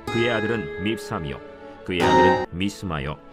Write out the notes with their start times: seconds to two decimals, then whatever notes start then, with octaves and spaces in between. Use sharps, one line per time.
0.07 G#4
2.00 F#2 C4 D#4 A#5